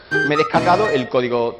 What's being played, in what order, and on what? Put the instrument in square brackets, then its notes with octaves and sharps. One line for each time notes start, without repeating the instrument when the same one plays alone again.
[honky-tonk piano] D#3 G4 G#4 [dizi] G6
[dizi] D#6 [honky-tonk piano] E6
[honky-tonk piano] D2 B2 E3 [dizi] D#5
[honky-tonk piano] A#6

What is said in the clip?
me he descargado el código,